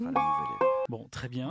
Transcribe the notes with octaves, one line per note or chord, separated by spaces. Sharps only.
G#5 C#6 D6
C5